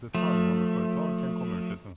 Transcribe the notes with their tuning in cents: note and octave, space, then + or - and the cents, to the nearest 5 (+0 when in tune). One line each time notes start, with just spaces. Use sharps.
F3 +40 A3 +10